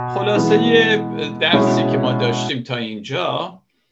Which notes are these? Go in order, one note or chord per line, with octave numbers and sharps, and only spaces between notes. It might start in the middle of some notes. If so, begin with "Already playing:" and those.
Already playing: B2
E3 G#3 B3
B2 G#3 C#4 E4